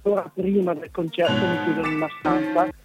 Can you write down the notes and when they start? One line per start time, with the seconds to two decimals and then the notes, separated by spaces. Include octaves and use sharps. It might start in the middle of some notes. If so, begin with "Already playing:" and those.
1.25 G#2 B2 F3 C#5 F#6 F7
1.83 D6 A6 B6 C#7 E7
2.25 D#3 F3 C#4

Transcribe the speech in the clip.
prima del concerto mi chiudo in una stanza